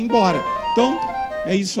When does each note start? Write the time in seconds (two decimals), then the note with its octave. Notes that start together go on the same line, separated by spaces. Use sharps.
0.10 A#4 A#5
0.27 C6
0.33 C5
0.44 D5 C6
0.56 D#5
0.62 A#5
0.78 C5 A#5
0.89 G5
0.97 A5
1.08 F5
1.13 G5
1.30 D#5